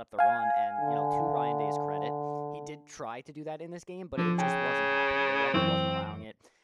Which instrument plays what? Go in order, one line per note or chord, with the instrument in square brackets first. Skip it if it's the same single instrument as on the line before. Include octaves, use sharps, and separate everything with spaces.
[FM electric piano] F5 G#5
[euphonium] D3
[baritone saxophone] D3 [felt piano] F3
[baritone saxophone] C#3 [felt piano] G5
[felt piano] F#2 E3 C#6 [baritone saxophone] C4